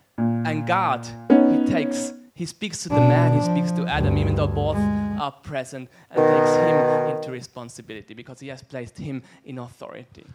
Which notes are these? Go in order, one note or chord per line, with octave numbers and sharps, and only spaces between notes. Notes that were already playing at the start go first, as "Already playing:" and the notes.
A#2
B3 C#4 D#4
B2 D4
F3
D2 G2
G#3
B2 D#3